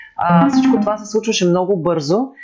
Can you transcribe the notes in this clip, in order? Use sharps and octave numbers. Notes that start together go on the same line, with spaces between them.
F3
C#4
C4
C4
G#3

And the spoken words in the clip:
а, всичко това се случваше много бързо